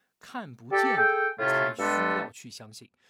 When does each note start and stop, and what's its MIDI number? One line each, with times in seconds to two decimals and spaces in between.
0.72 0.96 67
0.72 0.96 69
0.97 1.27 68
0.97 1.27 69
0.97 1.27 79
1.38 1.66 45
1.38 1.66 48
1.38 1.66 57
1.38 1.66 61
1.38 1.66 65
1.79 2.23 43
1.79 2.23 56
1.79 2.23 59
1.79 2.23 67
1.79 2.23 69